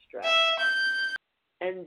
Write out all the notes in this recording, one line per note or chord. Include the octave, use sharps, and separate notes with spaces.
E5
G6